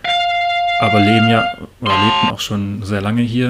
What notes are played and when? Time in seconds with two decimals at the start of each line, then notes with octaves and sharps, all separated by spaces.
0.05 F5
1.87 A5 C6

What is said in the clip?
aber leben ja oder lebten auch schon sehr lange hier.